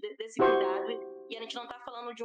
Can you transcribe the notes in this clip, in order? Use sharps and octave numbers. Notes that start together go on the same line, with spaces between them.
E4 F#4 G4 C5 C#6